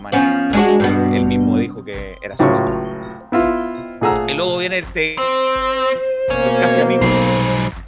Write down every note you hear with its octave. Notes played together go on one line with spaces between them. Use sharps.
F3 B3 C#4
G#3 D4 F#4
G2 B2 B3
C#2 A2 F#3 C#4 F4 C#6
B3 E4 F4
A#2 A3 G#4 F#5 A#5 E6
C4 C5
B2 A#3 C#4
B1 G#2 G3 C7